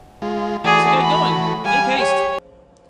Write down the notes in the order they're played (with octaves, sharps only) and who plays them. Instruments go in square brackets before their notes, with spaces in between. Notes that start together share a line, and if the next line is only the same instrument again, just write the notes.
[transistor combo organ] G#3 F4
[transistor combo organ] E3 A3 F#4 [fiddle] G#4 D5
[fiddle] B5
[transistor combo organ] G3 F5 [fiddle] G#5
[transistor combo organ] G4 [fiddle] C#5